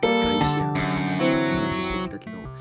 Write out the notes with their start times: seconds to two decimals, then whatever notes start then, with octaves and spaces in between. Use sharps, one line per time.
0.03 G3 A#3 A4
0.41 D3 A5
0.75 F#2
1.19 E3 F#3 C4 E4